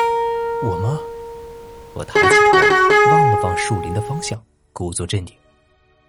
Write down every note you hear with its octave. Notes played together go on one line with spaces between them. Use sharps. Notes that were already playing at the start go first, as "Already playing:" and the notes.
Already playing: A#4
G#4
F#4
G#4
F#4
G#4
F#4
G#4